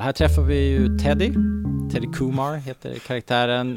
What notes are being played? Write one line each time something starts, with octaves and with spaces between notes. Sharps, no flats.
D#2
D#2
G#3
G#3
G#3
C#3
E3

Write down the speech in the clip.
Här träffar vi ju Teddy. Teddy Kumar heter karaktären.